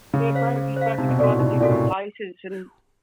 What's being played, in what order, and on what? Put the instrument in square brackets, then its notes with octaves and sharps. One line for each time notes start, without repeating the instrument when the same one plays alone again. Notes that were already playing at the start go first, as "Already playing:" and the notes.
[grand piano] C#3 [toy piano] G#4
[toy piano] C5 F5
G#4
C5 F5
[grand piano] C3 [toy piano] D#4
[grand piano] B2
[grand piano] B2 [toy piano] F#4 A4 D5
[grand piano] A2
[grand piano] B2 [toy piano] D#4
[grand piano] C3
[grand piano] A#2 [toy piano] F#4 A4 D5
[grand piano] A2